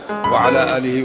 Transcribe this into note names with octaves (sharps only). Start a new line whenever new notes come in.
G#3
F#2 B5
F#2
B4
D#3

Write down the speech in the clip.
وعلى آله